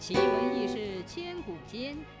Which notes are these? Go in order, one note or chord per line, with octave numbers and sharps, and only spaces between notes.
B3 F#4 G4 B4 C#5